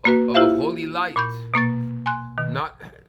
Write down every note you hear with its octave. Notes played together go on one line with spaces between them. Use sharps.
A#3 F#4 B4
E4 F4 G4 C5 E5 F5
A#2 B5 C#6 G6
B2 A#3 C#6 A6
G#5 C6 F#6
B2 D#3